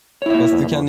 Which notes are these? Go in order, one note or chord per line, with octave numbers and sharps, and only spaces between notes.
A#3 E4 C#5 E5